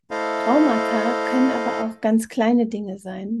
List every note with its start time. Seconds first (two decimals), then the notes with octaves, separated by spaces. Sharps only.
0.11 A3 E4 A4 C5 D#5 F5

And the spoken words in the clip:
Traumata können aber auch ganz kleine Dinge sein.